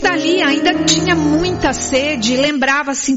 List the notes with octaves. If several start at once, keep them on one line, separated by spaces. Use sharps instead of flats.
C#3 C#4
D#4
G#3 D4
D4
G#3 D#4
E2 E4
E1 F4
G#3
B2 F#4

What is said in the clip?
dali, ainda tinha muita sede, lembrava-se